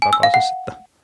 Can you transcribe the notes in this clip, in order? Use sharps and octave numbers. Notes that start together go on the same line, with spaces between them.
G#5
E6
F5
F#5